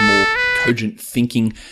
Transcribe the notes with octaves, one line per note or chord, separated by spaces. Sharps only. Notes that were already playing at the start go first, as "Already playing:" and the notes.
Already playing: A4
B4